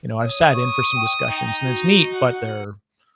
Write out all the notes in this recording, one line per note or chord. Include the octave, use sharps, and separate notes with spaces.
C#5 D#6
C#6
G5
D#4
F#4
F#5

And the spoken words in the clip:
You know, I've sat in for some discussions and it's neat, but they're,